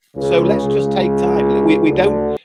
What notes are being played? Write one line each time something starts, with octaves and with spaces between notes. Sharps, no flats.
C#2 C#3
C#2 C#3
D2 D3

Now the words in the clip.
so let's just take time. We we don't.